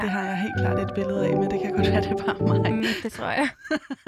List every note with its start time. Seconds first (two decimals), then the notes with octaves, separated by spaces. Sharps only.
0.08 F#5
0.23 G5
0.39 G5
0.54 G2 F#3 B3 F#5
0.70 D5
1.01 C5
1.16 D3 F#3 B3 D4 B4
1.32 G4
1.47 G4
1.57 F#4
1.68 F#4
1.78 F#2 F#3 A3 D4 G4
2.39 A2 E3 G3 D4 A4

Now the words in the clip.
det har jeg helt klart et billede af, men det kan godt være, det er bare mig. Mm, det tror jeg.